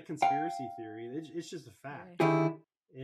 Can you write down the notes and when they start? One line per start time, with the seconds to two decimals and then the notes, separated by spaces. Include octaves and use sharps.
0.22 F5 G5
2.20 D3 D#3 E4 G4 G#4